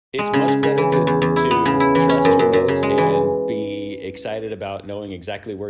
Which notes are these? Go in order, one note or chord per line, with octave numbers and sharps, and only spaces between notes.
G#3
C#3
C#3
C#3
E3
E2
E2
E2
E4
B3
C#3
E4
E3
C#4
F#2
F#2
F#2
C#3
G#3
E3